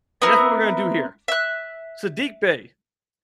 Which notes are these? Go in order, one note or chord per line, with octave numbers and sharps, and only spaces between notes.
B3 C4 E4 A#4
E5 F#6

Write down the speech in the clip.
And that's what we're going to do here. Saddiq Bey,